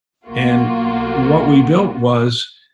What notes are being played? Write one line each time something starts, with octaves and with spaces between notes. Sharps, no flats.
B1 A#3 F4 F#4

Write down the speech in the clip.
And what we built was